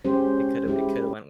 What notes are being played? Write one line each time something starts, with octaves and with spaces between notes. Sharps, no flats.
G#3 C#4 G4 C5
G#3 E4 G4